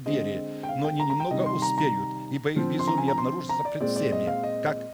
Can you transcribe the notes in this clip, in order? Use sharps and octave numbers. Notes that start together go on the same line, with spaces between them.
D3 G#3 C4 D#5
G5
F5
G5
A#5
A#5
G5
C3 D#3 G3 D#5
C6
A#5
A#5
D3 F3 C4
C6
A#5
G#5
A#5
C6
A#5
D5
A#2 G#3 C4 D5
D5
D#5
F5
D#5